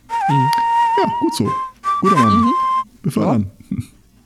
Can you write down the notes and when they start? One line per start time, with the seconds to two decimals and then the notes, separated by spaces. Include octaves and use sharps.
0.11 A#5
0.21 G5
0.30 A#5
1.46 C6
1.85 D6
2.04 D6
2.16 C6
2.23 D6
2.43 C6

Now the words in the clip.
Mhm. Ja, gut so. Guter Mann. Befördern.